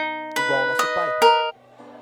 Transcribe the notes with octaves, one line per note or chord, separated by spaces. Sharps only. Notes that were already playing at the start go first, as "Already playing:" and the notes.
Already playing: D#4
B4
D#5
A#4